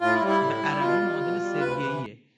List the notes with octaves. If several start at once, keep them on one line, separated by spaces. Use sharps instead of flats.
A2 F4
E4
G3
E4
A2
G3
B2 F4
G3
B2
G3
D2 B4
C3 E3